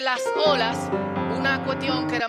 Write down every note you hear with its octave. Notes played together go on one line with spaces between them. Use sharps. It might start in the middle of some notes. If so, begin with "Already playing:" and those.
C5
A#4
G#4
F2 G4
G1
G3
F2
G1
G1
D#3